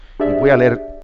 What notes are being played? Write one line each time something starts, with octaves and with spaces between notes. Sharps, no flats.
D4 G4 G#4 C5 D5 E5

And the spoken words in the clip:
Y voy a leer